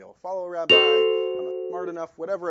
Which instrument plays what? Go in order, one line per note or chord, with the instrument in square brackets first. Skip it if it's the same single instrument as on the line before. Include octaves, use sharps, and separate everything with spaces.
[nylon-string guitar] F#4 A4 C5 [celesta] F7